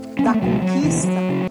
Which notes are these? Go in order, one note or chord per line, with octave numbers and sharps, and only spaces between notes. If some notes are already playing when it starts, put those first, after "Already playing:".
C#4
B3
A3
C#2 B2 F#3
F#3
C#2 B2 E3
F#3
C#3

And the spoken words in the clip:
da conquista